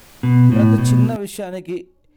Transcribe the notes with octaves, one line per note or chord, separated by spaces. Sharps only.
B2
A2
B2